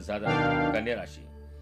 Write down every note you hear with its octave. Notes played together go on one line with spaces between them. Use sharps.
B1 B2 D#3 D4 F5 G5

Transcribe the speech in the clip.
ज़्यादा रखिए। कन्या राशि,